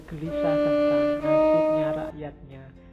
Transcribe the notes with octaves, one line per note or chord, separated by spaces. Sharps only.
D4
D#4